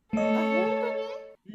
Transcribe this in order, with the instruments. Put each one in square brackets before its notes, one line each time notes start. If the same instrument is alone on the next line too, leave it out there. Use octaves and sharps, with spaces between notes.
[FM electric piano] A3 D#5 [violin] A4 C#5